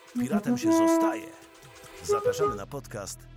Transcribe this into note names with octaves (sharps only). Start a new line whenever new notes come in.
B3
G#3
B3
E4
G#4
B4
G#4